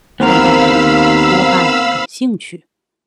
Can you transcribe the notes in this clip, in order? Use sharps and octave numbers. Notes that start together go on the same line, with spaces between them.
D#2 B3 C4 A#4 F5 B5 E6